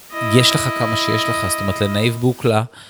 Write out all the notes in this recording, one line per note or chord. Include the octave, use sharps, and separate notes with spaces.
E4 D#5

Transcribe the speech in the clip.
יש לך כמה שיש לך, זאת אומרת, לנאיב בוקלה,